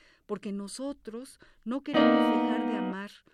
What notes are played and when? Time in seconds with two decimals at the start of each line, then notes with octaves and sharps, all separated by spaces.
1.94 A#3 B3 D#4 D5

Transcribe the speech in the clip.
porque nosotros no queremos dejar de amar